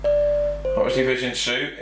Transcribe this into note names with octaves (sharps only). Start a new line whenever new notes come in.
D5
C5
G4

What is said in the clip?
That was Division 2.